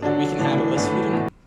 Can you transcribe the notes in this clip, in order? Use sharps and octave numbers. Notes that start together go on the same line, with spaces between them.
D3 F#3 D4
A2 E3 D4
A2 E3 B3 D4
B2 A3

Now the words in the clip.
Like we can handle this. We didn't